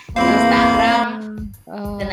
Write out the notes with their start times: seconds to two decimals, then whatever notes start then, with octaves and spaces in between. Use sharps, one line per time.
0.16 E2 A#3 C4 C5 F5 B5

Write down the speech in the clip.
di Instagram Ah, dan oke.